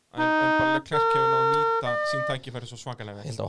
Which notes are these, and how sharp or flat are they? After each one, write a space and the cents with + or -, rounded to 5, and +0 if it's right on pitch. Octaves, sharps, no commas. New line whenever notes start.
D#4 +0
A#4 -40
D5 +40